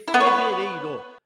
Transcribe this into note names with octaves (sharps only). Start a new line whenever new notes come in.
E4
B3
C#5
B4